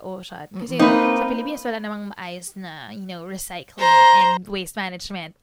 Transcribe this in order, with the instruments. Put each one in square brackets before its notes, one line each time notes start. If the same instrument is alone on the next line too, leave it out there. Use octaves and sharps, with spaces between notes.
[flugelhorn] A#3 [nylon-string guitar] C4 [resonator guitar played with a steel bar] D#4 B4
[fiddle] C5 A#5